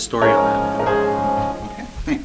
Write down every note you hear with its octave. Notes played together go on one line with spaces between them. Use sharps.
G#2 F3 G#3 C#4 A#4 C#5
A#4
G#2 F3 G#3 C#4 G#4 C5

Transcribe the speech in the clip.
story on that manner. Okay,